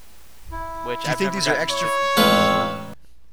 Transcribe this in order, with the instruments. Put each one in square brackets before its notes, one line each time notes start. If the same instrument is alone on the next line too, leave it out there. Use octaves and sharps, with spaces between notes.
[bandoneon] E4
[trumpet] C#5
[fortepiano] A1 G#2 [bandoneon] F2 E6 [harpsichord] F4 B4